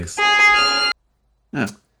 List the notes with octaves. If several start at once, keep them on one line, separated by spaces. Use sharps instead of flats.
G#4
F6